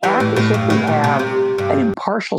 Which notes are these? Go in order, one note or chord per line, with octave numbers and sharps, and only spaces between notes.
E3 G3
A2
A2
G2
A2
A#2
C3
C3
G2